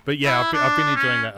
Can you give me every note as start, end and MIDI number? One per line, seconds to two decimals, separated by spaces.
0.24 0.49 64
0.53 0.92 62
0.96 1.23 61